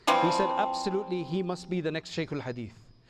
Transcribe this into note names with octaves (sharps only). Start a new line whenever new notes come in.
E3 F3 G3 C4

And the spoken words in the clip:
he said absolutely he must be the next Shaykh al Hadith.